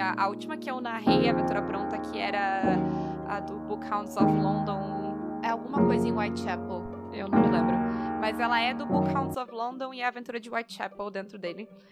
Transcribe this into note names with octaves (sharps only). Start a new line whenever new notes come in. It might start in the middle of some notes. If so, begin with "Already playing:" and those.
Already playing: A#2 G#3 D#4
D#2 C#3 F3 C4
D#2 D#3 F#3 C#4
D#2 D#3 G#3
F#2 C#3 F3 A#3 F4
D#2 C#3 F#3 A#3
F#2 D#3 F#3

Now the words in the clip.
A, a, última que eu narrei, a Aventura Pronta, que era a do Bookhounds of London. É alguma coisa em Whitechapel, eu não me lembro. Mas ela é do Bookhounds of London e a Aventura de Whitechapel dentro dele.